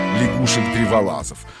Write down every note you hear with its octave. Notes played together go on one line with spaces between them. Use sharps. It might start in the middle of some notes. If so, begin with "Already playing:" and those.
Already playing: F#3 C#4 E4 B4 D5
A#2 A#3 E4 A#4 E5